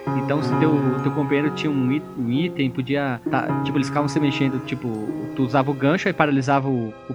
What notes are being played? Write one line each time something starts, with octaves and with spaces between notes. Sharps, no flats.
C#3
B2
C#3
F#3
F3
D#3
C#3
D#3
D#3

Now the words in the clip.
Então, se teu, teu companheiro tinha um, it- um item, podia. tá- tipo, eles ficavam se mexendo, tipo, tu usava o gancho, aí paralisava o, o